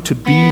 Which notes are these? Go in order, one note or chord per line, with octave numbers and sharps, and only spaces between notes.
B3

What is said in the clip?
to be